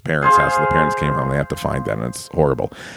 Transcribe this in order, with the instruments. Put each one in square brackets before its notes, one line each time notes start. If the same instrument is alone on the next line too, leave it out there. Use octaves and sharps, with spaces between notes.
[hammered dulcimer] G#4 C5 F5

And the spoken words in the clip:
parents' house. So the parents came home. They have to find that, and it's horrible.